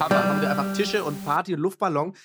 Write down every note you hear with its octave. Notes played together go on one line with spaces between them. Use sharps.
G3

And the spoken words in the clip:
Hammer. Da haben wir einfach Tische und Party und Luftballon.